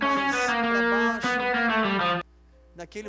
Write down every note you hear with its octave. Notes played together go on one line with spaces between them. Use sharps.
C#4
C#4
B3
A#3
A#3
B3
B3
A#3
A3
G3
F3